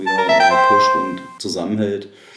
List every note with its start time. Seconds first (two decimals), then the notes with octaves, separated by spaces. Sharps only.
0.07 A5
0.18 A#4
0.29 E5
0.40 G5
0.51 C5